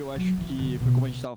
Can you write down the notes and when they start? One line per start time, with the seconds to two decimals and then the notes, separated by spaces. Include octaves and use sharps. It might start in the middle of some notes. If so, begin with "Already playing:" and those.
0.16 F#3
0.38 E3
0.59 D3
0.80 B2